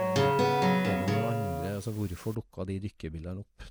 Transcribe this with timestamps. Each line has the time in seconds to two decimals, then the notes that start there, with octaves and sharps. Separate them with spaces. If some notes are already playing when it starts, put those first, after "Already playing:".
Already playing: F#3
0.16 C#3
0.39 B3
0.62 F#3
0.85 C#3
1.08 C#3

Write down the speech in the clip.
er det noen andre altså Hvorfor dukka de dykkerbildene opp?